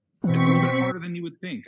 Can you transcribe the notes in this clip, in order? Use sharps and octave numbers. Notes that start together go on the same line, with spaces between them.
B2 E3 C4 C#6 B6